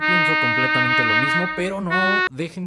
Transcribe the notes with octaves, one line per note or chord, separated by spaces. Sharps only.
D#4
F#4